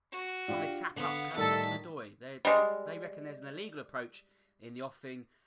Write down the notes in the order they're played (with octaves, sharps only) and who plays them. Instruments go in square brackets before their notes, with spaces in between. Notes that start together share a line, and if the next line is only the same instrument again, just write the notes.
[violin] F#4
[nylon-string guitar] D4 F4 G4
[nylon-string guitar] D3 [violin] B3 F5
[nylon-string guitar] A2 D#3 G3 [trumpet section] A4 [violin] A6 B6
[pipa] G3 G#3